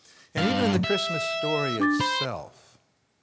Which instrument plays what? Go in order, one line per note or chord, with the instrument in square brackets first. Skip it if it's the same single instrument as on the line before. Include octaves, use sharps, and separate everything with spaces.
[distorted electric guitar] G2 F5
E5
[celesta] D4 D6 A6
[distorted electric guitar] C5 [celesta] B5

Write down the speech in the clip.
And even in the Christmas story itself,